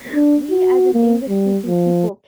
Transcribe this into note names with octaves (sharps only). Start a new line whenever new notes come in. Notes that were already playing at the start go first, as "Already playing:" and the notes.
D4
F#4
A#3
G3
F3